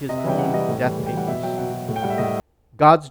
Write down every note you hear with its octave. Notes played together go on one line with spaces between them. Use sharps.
C3 D#5
E5
E3 G3 G5
C3 F#5
E3 G3 D#5
A2
E3 G3
A2
G5
E3 G3 F#5
B2 E5
F#3 G5
B2 F#5
F#3
A2
G5
G3 F#5
E5
A2 D#5